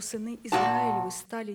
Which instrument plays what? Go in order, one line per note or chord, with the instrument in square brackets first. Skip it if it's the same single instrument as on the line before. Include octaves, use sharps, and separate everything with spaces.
[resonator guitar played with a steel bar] A#2 F#4 A5